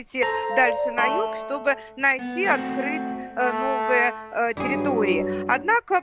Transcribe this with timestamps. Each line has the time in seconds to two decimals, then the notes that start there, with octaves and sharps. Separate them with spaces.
0.23 A4 C5 A#5
0.50 F5
0.64 D5
0.77 D5
0.98 A3
2.19 B3
2.44 A3 C4 F#4
3.39 A3
4.57 G2 F#3 D4 E4 G#4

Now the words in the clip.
идти дальше на юг, чтобы найти, открыть э, новые э, территории. Однако